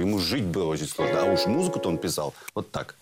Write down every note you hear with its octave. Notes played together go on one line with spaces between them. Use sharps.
C#4 F4 G#4 A4 B4 C#5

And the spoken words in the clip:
Ему жить было очень сложно, а уж музыку-то он писал вот так.